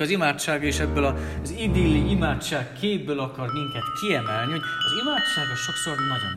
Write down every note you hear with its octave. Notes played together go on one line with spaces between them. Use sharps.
D#2
C#2 B2
E6
D#6
E6
F#6
F#7
A#6
F#7
E6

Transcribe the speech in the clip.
az imádsága és ebből az idilli imádság képből akar minket kiemelni, hogy az imádság az sokszor nagyon